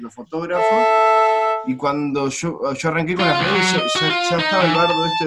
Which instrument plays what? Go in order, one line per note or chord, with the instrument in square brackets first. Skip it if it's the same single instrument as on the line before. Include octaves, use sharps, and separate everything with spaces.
[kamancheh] A4 E5
[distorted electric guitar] F4
C#2
F#3
D#5
F#4
F4
D#4
E3
A5
A5